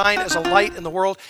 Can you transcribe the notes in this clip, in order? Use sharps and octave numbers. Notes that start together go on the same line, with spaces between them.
F#4
D#4
F4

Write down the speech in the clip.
as a light in the world.